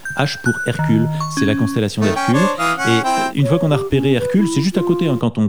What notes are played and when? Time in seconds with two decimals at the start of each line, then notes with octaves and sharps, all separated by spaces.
0.05 G6
0.46 F#6
0.79 D#3
1.20 C#6
1.37 C#4
2.01 D#3 A3
2.16 C#4 G5
2.33 D4 C5 C#5
2.59 E3 F5 D#6
2.78 C#4 F#5
3.04 C4 E4 G5
3.43 C#5
3.71 G4
3.91 C#4
4.19 B4
4.37 E4
4.73 F4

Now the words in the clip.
H pour Hercule, c'est la constellation d'Hercule. Et euh, une fois qu'on a repéré Hercule, c'est juste à côté, hein, quand on